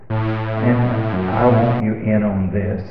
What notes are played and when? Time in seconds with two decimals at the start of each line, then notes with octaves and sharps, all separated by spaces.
0.10 A2
0.71 B2
0.91 A2
1.13 F#2
1.32 A2
1.41 B2
1.49 A2
1.64 B2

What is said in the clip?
And I want you in on this.